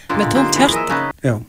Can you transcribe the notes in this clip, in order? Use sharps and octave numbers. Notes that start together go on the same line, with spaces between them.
D3 G#3 A#3 F4
D3
D3 D#4 G4 C5
E3 G#4
A#4 D#5 E5
C#3 C#4 D#4 B4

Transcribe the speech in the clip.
með tómt hjarta Já.